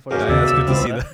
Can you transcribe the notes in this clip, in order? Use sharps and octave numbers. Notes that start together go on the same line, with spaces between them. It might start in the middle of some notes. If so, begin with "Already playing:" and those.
F#2 B2 A#3 C#4 G4 G#4 A#4
D#2 C#3 D5 E5
E6
C#2 C4 E4 D5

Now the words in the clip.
For de som Ja, jeg skulle til å si det.